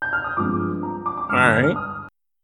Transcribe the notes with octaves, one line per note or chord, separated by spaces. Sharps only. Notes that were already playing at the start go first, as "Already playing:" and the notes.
G6
F6
D#6
G2 F3 G#3 C4 D6
A#5
D6
D6
G2 D3 G#3 F6
F6
F6
F6
D#6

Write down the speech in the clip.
All right.